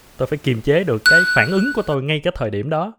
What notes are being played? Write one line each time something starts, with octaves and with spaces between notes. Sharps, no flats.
F#6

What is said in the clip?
Tôi phải kiềm chế được cái phản ứng của tôi ngay cái thời điểm đó